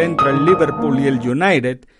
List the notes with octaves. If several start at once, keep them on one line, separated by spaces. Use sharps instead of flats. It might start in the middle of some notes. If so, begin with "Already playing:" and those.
Already playing: G#1 C#6
D#6
D#3
D#6
A#3